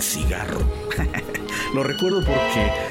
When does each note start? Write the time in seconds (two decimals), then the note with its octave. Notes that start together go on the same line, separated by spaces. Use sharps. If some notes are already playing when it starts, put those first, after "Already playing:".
1.49 C6
1.85 F#6
2.28 A#3 C5 E5 G5 B5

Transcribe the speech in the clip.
cigarro. Lo recuerdo porque